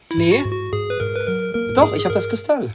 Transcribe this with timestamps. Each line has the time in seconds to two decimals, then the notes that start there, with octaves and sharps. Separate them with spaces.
0.11 E4
0.18 G#2
0.31 F#4
0.45 G#2
0.52 F#4
0.73 G#2 G#4
0.90 B4
1.00 G#2 A#4
1.15 B4
1.28 F#3 A#4
1.54 A#3 A#4
1.82 G#2 G#4
1.99 G#4
2.10 G#2 A#4